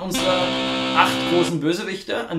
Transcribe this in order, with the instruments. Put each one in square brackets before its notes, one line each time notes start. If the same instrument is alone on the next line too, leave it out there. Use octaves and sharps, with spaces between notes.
[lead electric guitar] C4 E4